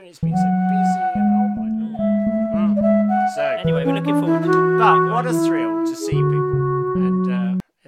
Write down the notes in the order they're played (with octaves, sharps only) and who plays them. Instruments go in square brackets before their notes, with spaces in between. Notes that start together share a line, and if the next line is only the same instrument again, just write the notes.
[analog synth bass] E3
[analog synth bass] F#3 [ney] F#5
[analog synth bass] G#3
A3
[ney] F#5
[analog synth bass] G#3 [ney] E5
[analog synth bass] A3
G#3
[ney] D5
[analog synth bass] G#3 [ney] E5
[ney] F#5
E5
[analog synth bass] E3 [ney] B4
[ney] C#4
D4
E4
E4
F#4
E4
G#4
[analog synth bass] D3 [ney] F#4
[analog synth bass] C#3
F#3